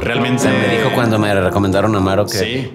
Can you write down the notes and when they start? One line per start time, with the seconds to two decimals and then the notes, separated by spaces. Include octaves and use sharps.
0.15 C#3
0.41 G3 C4
0.67 C#3
0.93 G3
0.98 C4
1.19 C#3
1.45 F3 A#3
1.72 C#3
1.98 F3 A#3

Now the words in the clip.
realmente- Se me dijo cuando me recomendaron a Maro que Sí.